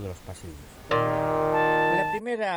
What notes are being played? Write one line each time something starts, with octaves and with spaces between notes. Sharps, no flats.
A#2 D#3
A5